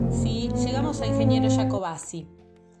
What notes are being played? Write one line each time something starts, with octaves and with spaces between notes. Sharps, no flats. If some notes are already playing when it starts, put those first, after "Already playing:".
Already playing: F1 F2 C3 A#3
A1 A2 B3
C#4
C4